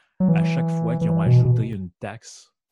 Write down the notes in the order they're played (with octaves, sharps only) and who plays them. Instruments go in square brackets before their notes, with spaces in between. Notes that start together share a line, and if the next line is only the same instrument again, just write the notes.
[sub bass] F#3
E3
E3
B2
B2